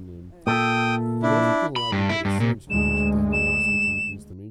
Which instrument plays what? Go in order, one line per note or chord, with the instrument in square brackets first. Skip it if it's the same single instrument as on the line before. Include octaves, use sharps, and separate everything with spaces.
[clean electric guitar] A#2 A4 E5 [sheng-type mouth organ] G5 D#6
[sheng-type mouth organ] D4 E4
[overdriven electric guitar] B5
G2
E4
G2
A#2
[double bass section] D2 G#3 [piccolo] E7
[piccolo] E7